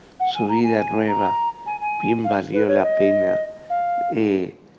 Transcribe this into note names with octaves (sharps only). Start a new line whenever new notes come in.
F#5
G#5
A#5
G#5
G#5
A#5
G#5
G#5
F5
B4
C#5
D#5
F5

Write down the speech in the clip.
su vida nueva, bien valió la pena eh,